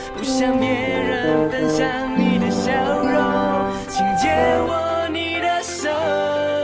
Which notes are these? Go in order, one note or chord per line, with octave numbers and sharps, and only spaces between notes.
C4
F#2
D#3
D#3
G#1 G2 F#3 A#3 B3 D4
G3 C4
G5
A1 B3